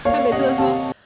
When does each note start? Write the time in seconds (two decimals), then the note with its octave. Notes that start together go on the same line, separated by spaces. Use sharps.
0.05 A#3 C#5 F5
0.32 C3 D#5 F#5
0.58 C3 F5 A5